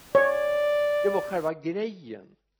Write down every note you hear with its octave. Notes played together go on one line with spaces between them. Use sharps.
C#5 D5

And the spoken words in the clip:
det var själva grejen.